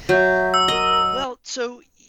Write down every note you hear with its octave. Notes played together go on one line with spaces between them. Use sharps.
F#3 E5 G6
E6
A#4 D#5